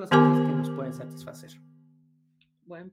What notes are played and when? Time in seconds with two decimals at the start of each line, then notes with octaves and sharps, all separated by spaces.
0.11 D#3 B3 G4 A#4 G#5 D6